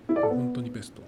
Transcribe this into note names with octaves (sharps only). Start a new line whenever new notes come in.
E4
D5
A4
B3